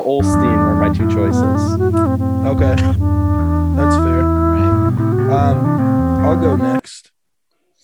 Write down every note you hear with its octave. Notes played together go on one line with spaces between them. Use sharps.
F#2 D4
E2 G2
E2 G2
F#2 A2 E4
B3
C4
D4
E4
F#4
E4
C4
C4
E2 G2
D4
E2
C4
D4
E4
F#2
F#2 A2
G2 B2
A2 C3 E4
F#4
A2 C3
G4
F#2 A2 B3
B2 D3 C4
C3 E3 D4
A2 C3 C4
E2
F#2
F#2
F#2
D4
C4